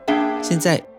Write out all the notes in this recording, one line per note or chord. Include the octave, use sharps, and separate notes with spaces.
A#3 D4 G#4 E5 G5